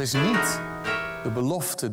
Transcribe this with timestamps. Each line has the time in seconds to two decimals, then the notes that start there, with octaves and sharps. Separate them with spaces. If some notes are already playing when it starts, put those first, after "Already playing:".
0.14 A3 D4 E4 G#4 D5
0.33 B2 E3 D#4 F#4 A#4
0.84 G4 A#4 C#5 E5 G5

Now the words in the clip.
is niet de belofte